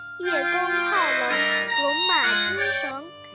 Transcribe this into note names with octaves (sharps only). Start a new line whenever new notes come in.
F4 G5
D#4 E4 F#4 B4 C5 D#5
G3 D4 E4 A4 A#4 D#5
A#5
G#3 F4 G#4 F#5
C#5 D5 G5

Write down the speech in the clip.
叶公好龙，龙马精神，